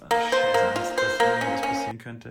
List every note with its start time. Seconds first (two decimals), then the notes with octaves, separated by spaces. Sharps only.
0.11 A#3
0.32 C5
0.54 A#3
0.76 F4
0.98 C5
1.20 A#3
1.41 C#4
1.63 C#4